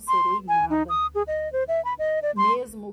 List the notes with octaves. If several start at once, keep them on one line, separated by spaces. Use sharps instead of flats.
C6
G#5
D#4
D#6
G#4
D#5
C5
E5
B5
D#5
D5
C6